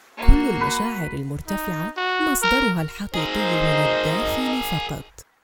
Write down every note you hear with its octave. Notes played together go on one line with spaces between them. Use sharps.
A#3 F#4
B4
D#4
F#4
A#4
A#3 D#4 G#4 A#4 C5 D#5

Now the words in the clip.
كل المشاعر المرتفعة مصدرها الحقيقي من الداخل فقط